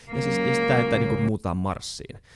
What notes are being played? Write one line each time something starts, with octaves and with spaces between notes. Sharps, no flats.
C#2 C#3 F#3 A#3 C#4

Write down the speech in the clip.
Ja siis ja tämä, että niin muutaan Marsiin.